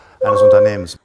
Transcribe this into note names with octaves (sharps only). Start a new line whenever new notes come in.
C5
C#6
C5